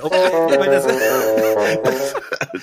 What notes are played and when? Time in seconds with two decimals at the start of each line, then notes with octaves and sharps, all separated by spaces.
0.11 F#3
0.33 E3
0.49 C#3
0.66 C#3
0.83 C3
1.00 A2
1.10 C3
1.21 A2
1.56 G#2
1.65 A2
1.83 C3
1.99 C#3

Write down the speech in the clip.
Ob, weil das, das,